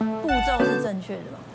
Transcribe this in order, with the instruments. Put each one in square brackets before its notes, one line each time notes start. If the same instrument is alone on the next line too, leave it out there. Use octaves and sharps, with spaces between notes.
[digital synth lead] A3
[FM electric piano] G#1 F#6 [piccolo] F#5 [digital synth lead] A5
[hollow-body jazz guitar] D3 B3 [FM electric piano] C#4 F#4 C#5 [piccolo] G6